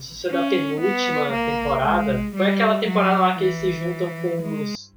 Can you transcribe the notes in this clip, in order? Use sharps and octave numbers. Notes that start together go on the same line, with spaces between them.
C#4
B3
A#3
G#3
G3
F#3
E3
G#3